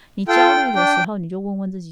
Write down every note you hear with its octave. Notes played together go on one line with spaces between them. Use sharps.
F4 A4 G5
D4 G5